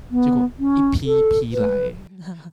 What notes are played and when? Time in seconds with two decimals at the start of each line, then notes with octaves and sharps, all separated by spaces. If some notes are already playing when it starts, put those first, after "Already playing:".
0.11 B3
0.59 C#4
1.05 A4
1.53 B4